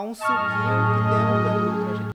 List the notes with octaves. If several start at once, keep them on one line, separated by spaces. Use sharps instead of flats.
F#2 A2 G#4 D#5 A5 C#6 F6